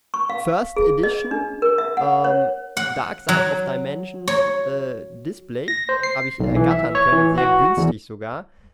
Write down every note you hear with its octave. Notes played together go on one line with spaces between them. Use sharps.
C#6
F5
G#4
D#5
D4
A#4
E5
F#5
C#5
F#5
F#3
C#5
A#6
C5
C7
B1
E3
E5
C#5
E3
F#4
E2